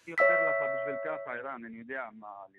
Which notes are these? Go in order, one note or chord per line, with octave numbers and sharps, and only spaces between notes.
C#5 E5 E6 B6